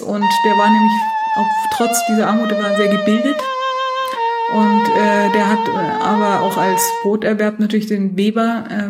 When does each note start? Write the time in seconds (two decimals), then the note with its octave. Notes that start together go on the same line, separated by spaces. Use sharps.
0.22 A#5
1.01 A5
1.80 F5
2.20 D#5
3.39 C5
4.18 A#4
5.76 A4
6.16 A#4
6.56 A#4